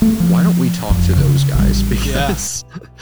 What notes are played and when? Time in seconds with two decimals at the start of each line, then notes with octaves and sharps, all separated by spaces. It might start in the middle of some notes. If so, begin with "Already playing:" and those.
0.02 A3
0.20 F3
0.90 G1 F2
1.17 C#3
1.55 A1 G3